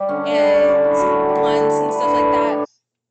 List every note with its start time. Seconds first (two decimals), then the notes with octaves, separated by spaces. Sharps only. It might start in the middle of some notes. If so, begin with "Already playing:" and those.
Already playing: G3 G4
0.09 D3 C#4
0.24 D4
0.39 G3 D4
0.54 C#4
0.68 D3 C#4
0.84 E4
0.99 A3 F#4
1.29 D3 G4
1.59 A3 A4
1.89 D3 B4
2.19 E3 C#5
2.49 A2 D5